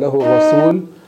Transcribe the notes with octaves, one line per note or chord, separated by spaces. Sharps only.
D#4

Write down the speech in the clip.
له الرسول